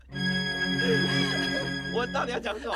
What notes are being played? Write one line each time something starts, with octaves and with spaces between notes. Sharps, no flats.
C#3 F#3 G#6